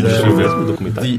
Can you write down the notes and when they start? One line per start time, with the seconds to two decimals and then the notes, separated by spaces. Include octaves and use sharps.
0.23 A2 E3 A#5
0.44 D6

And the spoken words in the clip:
Mas de é mesmo documentário?